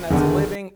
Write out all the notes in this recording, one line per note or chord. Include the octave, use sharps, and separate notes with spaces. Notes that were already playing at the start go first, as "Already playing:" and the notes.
E2 D3 D#3